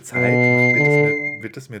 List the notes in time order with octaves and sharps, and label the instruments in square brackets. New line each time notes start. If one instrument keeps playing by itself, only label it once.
[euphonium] B2 [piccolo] C7
[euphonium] D3